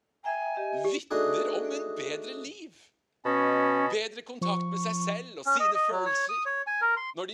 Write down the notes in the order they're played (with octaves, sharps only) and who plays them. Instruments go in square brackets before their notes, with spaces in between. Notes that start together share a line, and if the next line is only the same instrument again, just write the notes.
[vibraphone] E5 G5 A#5 [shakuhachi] G#5
[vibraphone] G4 D#5 E5
[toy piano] G4 [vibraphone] D5
[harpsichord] A3 D4 D#4 F#4 G#4
[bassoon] B2 [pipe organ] C#4 [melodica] D#5 A5 B5
[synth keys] F3 C#6
[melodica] C#4
D#5
D#5
F#3
C#5
D#6
C#5
G#5
A#4
C6